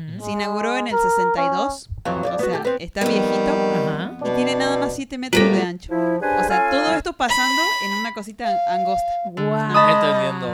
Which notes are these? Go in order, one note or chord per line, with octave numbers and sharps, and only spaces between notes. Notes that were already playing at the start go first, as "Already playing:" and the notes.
G#3
A#4
C#4
F2 E3 F#3
F2 C#5 D5
B3 F#4
A3 G4
B3 C4
F2 D#3 G3 B3
B2 D4
D2 A#2 G3 A3 B3 F4 A4
F3 E4
C#3 G3 D4 B4 C5 G#5
C#4 F4 A4 F5 G#5
B5
F5
D3
D#5 A5 B5 D#6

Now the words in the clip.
se inauguró en el 62, o sea, está viejito, Ajá. y tiene nada más 7 metros de ancho. O sea, todo esto pasando en una cosita an- angosta. Guau. Gente vendiendo.